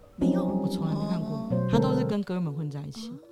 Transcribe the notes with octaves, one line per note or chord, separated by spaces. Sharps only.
F3 F#3 C4 C#4 D#4
G3
B2 F#3 C5
D3 G#3 C4 A4 A#4